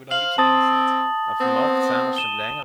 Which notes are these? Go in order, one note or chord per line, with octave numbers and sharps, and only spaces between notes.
C5 F5 F#7
C4 A5 D#6 A6
B3 C4
D#7 E7 G7